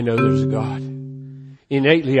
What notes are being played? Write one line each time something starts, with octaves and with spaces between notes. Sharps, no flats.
C#3 C4 G4 E6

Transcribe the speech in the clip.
know there's a God. Innately,